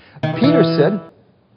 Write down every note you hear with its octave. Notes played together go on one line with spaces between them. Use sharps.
D#3
E3
E3